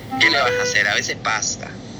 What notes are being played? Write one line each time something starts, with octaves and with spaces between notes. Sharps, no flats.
C4
E4
F5
B4